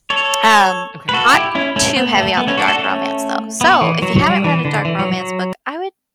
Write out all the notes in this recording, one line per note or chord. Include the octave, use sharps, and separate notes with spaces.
A4 C#5
B4
F#4 A4
E4 G4
C#4 E4
A3 C#4
B3
A3
B3
A3 C#4
D4 F#4
F#4 A4
A3 C#4
B3
E3
F#3
F#3
G3
E3
D3
E3
F#3
F#3